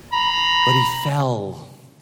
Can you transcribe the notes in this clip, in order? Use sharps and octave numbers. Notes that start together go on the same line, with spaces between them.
A#5 B5